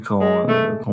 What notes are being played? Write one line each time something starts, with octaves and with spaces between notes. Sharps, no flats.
G#3
A3